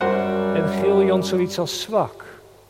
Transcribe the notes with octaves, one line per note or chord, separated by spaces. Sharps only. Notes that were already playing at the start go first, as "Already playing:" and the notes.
F#2 G3 F#4 C5 F#5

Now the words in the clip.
en Giljon zoiets als zwak.